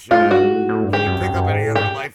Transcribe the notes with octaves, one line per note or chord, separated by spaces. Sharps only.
A2 F4
G#2
G2 F#4
G#2
A2
G#2
A2
G2
G#2 G4
F#2
F#2
F#2
G#2
A2
G#2 G4